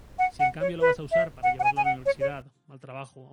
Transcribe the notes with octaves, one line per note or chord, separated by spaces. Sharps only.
F#5
F#5
C#5
B4
E5
F#5
F#5
G#5
G#5
F#5
C#5
C#5